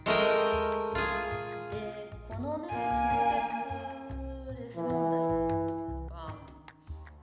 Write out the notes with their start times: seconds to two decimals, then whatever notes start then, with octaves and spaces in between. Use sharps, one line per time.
0.06 G#3 A3 A#4 D#5 G5
0.95 F4 G#4
2.69 A#3 G#5
4.77 E3